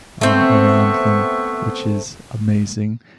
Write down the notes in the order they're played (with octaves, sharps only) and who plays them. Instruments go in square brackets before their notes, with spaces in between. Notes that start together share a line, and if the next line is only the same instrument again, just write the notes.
[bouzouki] A3 C4 [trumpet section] B3 E5 C#6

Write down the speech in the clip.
um, around them, which is amazing.